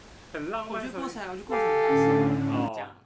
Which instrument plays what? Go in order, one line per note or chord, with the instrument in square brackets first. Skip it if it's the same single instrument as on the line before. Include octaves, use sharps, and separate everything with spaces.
[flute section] G4 F5 G#5 [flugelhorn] A4
[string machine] A2 D3 [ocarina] C#4